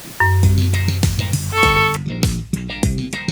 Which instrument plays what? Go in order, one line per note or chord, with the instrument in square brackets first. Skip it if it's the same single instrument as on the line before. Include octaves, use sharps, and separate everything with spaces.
[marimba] F#2
[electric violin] A4 C#6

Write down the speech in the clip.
ti.